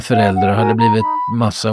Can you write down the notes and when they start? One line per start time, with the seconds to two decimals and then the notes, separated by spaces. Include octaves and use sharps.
0.14 D#4 F5
0.35 F#5
0.56 F#4 A#4 G#5
0.78 A#5
0.98 D#4 B5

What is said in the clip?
föräldrar hade blivit massa